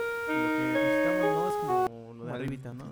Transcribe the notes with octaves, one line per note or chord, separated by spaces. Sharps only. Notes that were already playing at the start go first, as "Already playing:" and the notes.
Already playing: A#4
D#4
C#5
G#4
F#4